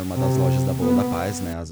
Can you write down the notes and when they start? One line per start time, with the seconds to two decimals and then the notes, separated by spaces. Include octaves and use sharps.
0.15 C3
0.81 B3